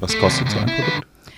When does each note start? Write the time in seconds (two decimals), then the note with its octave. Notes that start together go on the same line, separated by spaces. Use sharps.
0.10 A3
0.24 D#2 C3
0.46 C#2 G#2
0.68 E4
0.82 D3 B4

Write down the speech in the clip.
Was kostet so ein Produkt?